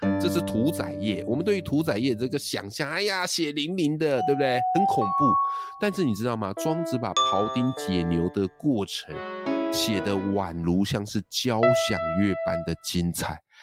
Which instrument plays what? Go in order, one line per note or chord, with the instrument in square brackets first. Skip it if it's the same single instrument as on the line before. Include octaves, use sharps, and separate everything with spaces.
[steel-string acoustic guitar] G2 D5
[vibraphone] F#5
G5
C#6
[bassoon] E4
[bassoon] C3 [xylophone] D6
[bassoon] D3
[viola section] F#3 G#3 F#4
[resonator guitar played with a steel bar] C#4 [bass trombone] E4 [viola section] G#4
[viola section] D#3 B3 B4
[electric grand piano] E5